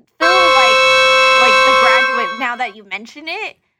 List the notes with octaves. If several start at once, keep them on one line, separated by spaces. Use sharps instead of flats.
C5 C#6 E6